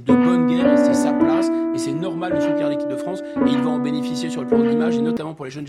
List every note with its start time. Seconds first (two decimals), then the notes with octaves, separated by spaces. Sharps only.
0.09 B3
0.60 C#4
0.65 D4
0.92 D4
1.20 E4
2.31 D4
3.36 C#4
3.41 B3
4.52 A#3